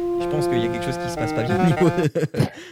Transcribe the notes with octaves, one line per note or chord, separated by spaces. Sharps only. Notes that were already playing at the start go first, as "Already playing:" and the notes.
Already playing: F4
F3
D#3 D#4
F3 F#4
F#3
F3
D#3
F3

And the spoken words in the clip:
Et je pense qu'il y a Mhm. quelque chose qui se passe pas bien au niveau de,